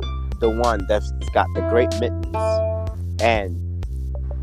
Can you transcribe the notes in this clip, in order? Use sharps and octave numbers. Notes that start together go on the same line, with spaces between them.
D6
F5
C6
E4
A3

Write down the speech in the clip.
the one that's got the great mittens and